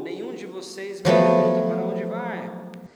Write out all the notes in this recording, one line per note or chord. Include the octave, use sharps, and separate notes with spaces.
F3 F#3 A3 B3